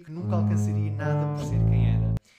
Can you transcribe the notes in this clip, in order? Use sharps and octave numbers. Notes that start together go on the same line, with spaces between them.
G#2
D3
A1